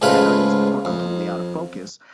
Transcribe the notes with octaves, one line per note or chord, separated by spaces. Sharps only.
C#2 G#2 A3 F4 B4 B5
F2